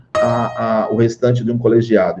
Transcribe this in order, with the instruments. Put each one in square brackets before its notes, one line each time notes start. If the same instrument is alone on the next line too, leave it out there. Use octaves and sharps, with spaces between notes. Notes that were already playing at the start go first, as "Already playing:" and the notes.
[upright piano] D#5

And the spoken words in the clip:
a, a, o restante de um colegiado.